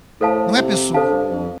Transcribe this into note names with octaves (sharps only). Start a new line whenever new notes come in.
A2 A4 C5 F5 A5
C3
D3 A4 C5 F5 A5
G2
F2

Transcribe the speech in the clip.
Não é pessoa.